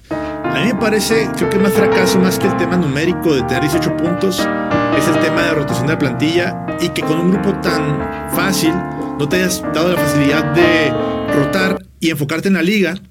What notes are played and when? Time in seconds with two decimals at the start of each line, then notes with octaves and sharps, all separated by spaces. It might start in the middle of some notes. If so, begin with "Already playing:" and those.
0.11 D2 D#4
0.44 C3 D#3 A#3 F4
0.77 D2 G4
1.10 C3 D#3 A#3
1.42 C2 A4
1.59 A4
1.75 A#2 A3 C4 A4
1.92 A#4
2.08 C2
2.41 A#2 A3 C4
2.73 D#2
3.07 D#3 A#3
3.39 D#2 G4
3.55 F4
3.73 D#3 A#3 D#4
3.88 D#4
4.05 A#2 D4
4.38 G3 A#3 D#4
4.70 A#2 D4
4.92 D#4
5.04 G3 A#3
5.14 D#4
5.36 C2 D4
5.69 A#2 F3
6.03 C2
6.35 A#2 F3
6.68 D#2 D#4
7.01 D#3 A3 C4
7.34 D#2
7.66 D#3 A3 C4
8.00 D2
8.32 D3 A3 C4
8.65 D2 F4
8.97 D3 A3 C4
9.31 F2 D#4
9.63 D#3 A#3 D4
9.96 F2 D4
10.29 D#3 A#3
10.58 F4
10.62 A#2 D#4
10.95 A3 C4
11.28 A#2 D4
11.60 C4 A4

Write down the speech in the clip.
A mí me parece, creo que más fracaso, más que el tema numérico de tener 18 puntos, es el tema de rotación de la plantilla y que con un grupo tan fácil no te hayas dado la facilidad de rotar y enfocarte en la liga.